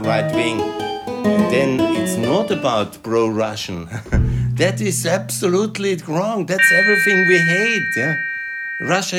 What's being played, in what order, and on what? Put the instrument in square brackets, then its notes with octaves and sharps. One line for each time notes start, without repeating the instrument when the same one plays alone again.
[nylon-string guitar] D#3
E4
G#4
G5
B3
G#3
F3
E4
F#3
D5
D4
[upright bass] B2 A3
[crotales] G6 A#6 D7 F7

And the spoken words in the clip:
right wing, then it's not about pro Russian. that is absolutely wrong. That's everything we hate. Yeah? Russia